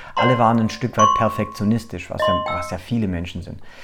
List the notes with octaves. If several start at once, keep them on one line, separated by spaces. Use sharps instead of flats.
C5 D5 F#5 A#5 C6
C6 C#6
D#5 C6
G5 E6